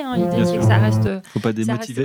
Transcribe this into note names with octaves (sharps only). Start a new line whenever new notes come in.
F3
A2